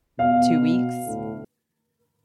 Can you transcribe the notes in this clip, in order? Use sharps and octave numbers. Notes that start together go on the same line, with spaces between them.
B2 F5
D2 A2